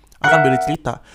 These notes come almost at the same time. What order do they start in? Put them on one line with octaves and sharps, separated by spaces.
F#5 A#4 E5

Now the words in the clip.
akan beda cerita.